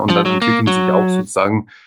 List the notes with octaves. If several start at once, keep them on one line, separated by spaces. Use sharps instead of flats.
F3
F#3
A#3
F#3